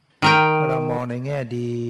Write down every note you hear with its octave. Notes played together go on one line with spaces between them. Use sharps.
D#3 A#4 G5